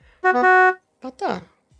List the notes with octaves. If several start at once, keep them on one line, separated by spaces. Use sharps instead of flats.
F#4
B3
F#4